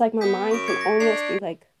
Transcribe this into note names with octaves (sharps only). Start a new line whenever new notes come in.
B3 D#6 G6 B6
F#2 C#6 D7
D6 G#6 C#7
A#6
D4 G#6 C7 F7